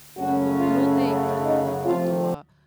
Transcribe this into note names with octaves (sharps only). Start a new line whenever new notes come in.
F#2 C#3 F#3 A3 C#4 F#4
F4
C#4
D#4
C3 F3 A3 C4 F4